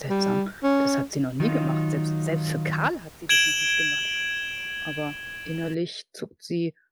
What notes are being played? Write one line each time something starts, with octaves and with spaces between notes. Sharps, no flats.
G3
C#4
D#3 F#3 D#4 F4
G#6 D7 E7 F#7 G7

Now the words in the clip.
Seltsam. Das hat sie noch nie gemacht. Selbst, selbst für Karl hat sie das noch nicht gemacht. Aber innerlich zuckt sie